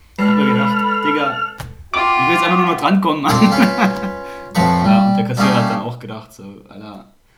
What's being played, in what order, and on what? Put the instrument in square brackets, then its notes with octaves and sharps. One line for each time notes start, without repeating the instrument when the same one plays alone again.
[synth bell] G#3 B4 C7 [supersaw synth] A4 [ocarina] B5 [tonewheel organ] F6
[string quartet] F4 [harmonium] F#4 E5 G5 [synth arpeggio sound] D6
[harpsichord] C4 D4 F4 A4 A#4
C#4 F4 B4
F2 A2 F3 B4 A#5 C#6
G3
G3 A3 A#3 C#4 D#4 F5